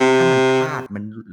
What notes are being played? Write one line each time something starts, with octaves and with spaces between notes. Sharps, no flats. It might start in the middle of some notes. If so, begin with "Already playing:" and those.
C3